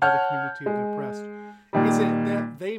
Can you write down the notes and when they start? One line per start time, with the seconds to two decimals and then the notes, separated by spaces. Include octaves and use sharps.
0.02 C#5 F#5 A5 F6 G6
0.66 G#3
1.73 A#2 D#3 G3